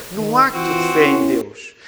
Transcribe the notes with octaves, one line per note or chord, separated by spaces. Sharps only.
D#3 D#4
E3 C4 F4 F#4
C#4 E4